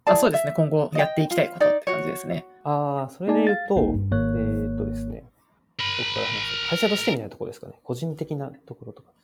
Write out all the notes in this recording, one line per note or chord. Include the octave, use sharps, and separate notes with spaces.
E4 G#4 D5 A5
E5
D#5 G5
F4
D#4 D5
F#4 C#5
A#3 D#4 D5 G#5 A5
F5 A6
G1 C2 A#3 D#4
G2
G#1 A#3 C#5 F#6
A#4 B5